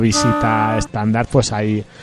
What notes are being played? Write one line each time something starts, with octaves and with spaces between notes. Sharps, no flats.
D4 D#6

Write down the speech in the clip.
visita estándar, pues hay,